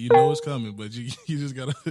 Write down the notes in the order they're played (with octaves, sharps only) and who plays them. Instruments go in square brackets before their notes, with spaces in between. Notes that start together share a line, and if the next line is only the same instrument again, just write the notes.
[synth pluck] A#4 G5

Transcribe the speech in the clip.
You know it's coming, but you you just gotta